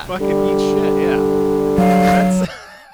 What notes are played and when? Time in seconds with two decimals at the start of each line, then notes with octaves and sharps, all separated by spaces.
0.20 D3 G3
1.78 F#3 F5